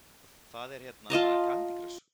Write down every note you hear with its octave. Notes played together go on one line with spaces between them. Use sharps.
F4 D#5 A5 A#5